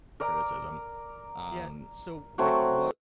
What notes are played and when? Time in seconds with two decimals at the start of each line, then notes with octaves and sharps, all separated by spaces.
0.20 A#4 D5 A#5
2.38 F#3 A3 C4 F#4